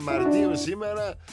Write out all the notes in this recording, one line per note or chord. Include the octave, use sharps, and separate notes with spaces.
E4
F#4
D4